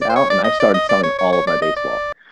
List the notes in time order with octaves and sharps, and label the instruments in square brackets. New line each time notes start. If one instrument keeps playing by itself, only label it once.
[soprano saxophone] D5
C5
C#5
D5
D#5
D5
D#5
D5
C#5
C#5
C#5
D5
D#5
D5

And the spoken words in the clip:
out. And I started selling all of my baseball.